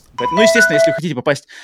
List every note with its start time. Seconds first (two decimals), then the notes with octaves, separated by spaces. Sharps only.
0.18 B5
0.37 E5
0.55 F#6
0.74 E5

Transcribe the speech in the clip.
Поэтому, ну, естественно, если вы хотите попасть